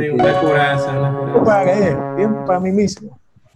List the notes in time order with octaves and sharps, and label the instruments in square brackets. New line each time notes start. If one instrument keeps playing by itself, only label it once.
[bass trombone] C#3 [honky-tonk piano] C#5 F#5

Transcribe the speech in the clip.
Tiene una coraza, una coraza. Tiempo para leer, tiempo para mí mismo.